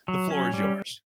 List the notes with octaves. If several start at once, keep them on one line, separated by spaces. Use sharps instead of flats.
F#3
C#4
G3